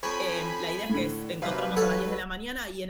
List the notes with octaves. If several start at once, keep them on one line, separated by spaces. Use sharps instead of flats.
F2 C#5 G#5 B5
A2 D3
D#2 C3 F#3 B4 F5
A4 C#5 F#5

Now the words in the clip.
Eh, la idea es que es encontrarnos a las 10 de la mañana y en